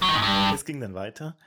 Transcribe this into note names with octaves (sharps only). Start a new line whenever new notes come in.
F#3
D#3
G#2
G2